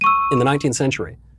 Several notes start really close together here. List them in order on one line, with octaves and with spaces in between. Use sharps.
D#7 C#6 E6